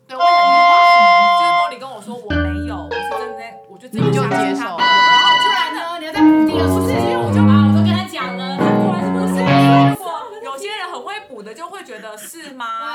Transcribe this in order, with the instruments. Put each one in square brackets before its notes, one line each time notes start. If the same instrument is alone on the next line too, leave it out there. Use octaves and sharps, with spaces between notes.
[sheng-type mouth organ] F5 C6
[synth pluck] E2 D4 D5 F#6 G6
A#4 G#5 G6 D#7
A4 C#5 G5
C3 E3 G3 G#4
C#4 G4 E5 F#5 A#5
[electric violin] B5 F#6
[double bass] D#4
F#2
A#2
G#2
[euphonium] F#3 [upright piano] C#7
[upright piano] B2 D#3 G#3
F#2
[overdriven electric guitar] C#3 [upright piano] C#5 F5